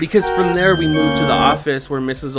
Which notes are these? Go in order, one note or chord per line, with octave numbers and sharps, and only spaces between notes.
F#4 A#4 G5
D#2 G6
D2 A#3 C#4 C#6 G6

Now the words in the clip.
Because from there we move to the office where Mrs.